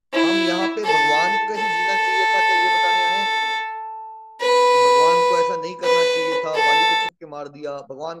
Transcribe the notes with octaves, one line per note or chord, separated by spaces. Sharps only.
E4
A4
A4
B4
B4
A4